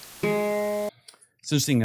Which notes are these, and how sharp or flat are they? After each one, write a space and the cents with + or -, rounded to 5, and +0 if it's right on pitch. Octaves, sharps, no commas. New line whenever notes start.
G#3 +5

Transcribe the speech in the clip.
It's interesting.